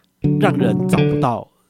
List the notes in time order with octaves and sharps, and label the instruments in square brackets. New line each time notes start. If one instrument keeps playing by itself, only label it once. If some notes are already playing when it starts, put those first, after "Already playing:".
[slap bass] D3 [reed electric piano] F#3
[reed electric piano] C3
F#3
F#3
[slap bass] E3
[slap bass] D3 [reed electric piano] D4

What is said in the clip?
让人找不到